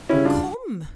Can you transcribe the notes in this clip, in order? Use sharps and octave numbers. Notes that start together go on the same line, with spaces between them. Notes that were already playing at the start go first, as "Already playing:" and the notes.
C#3 G3 C#4 E4
D4 F4